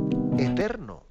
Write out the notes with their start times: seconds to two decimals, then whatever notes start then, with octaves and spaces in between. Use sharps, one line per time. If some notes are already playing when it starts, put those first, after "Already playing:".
Already playing: C3 D#3 G3
0.10 B3
0.32 B2